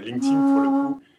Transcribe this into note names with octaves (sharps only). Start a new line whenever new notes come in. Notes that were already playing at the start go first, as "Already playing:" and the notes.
C#4